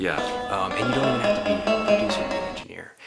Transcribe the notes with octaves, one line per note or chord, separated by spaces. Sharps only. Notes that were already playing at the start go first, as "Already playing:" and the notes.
B3
D4
C#4
B3
A3
G#3
G#3
A3
G#3
F#3
F#3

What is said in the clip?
Yeah. Um, and you don't even have to be a producer to be an engineer.